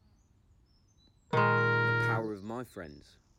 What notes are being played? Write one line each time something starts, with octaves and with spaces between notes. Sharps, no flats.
A#2 D#3 G#3 A#4